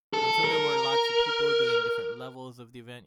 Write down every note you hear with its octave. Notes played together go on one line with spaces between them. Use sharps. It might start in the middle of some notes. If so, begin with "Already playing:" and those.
A4
A#4